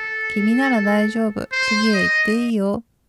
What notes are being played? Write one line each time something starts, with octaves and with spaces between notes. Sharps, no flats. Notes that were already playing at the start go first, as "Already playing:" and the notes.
Already playing: A4
C5
D#5